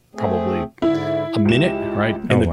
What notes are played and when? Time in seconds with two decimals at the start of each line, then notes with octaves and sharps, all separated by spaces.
0.15 A3 C4 G#4
0.82 G#2 D3 E4
1.45 C#2 G#3 E4 G4 E7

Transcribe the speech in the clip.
probably a minute, right, in oh, the wow.